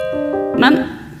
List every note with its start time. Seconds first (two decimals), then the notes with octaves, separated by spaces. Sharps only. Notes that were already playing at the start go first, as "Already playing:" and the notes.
Already playing: C5 D#5
0.13 D4
0.33 G4
0.54 C4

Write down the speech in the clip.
Men